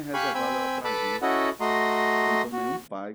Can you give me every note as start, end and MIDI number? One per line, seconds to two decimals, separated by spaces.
0.14 0.33 67
0.14 0.33 77
0.14 0.33 80
0.14 0.33 83
0.14 0.33 85
0.14 0.33 90
0.34 0.78 60
0.34 0.78 79
0.34 0.78 80
0.34 0.78 83
0.34 0.78 88
0.84 1.16 69
0.84 1.16 71
0.84 1.16 81
0.84 1.16 83
0.84 1.16 86
1.22 1.50 61
1.22 1.50 64
1.22 1.50 66
1.22 1.50 69
1.22 1.50 75
1.22 1.50 78
1.61 2.42 57
1.61 2.42 66
1.61 2.42 75
1.61 2.42 82
1.61 2.42 84
2.53 2.76 66